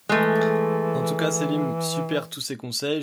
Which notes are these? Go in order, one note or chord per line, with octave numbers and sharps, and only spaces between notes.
E3 G#3 A3